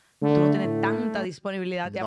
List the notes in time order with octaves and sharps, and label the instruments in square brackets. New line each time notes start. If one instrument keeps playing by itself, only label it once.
[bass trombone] D3 [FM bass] A3
[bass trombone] A2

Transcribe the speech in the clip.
tú no tienes tanta disponibilidad de No.